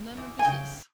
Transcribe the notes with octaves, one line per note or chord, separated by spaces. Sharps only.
E2
G#5
C#3 G5